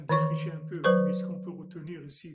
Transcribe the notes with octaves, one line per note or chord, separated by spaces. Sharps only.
D#3 E3 C#5 C#6
F#3 B4 C5 C#6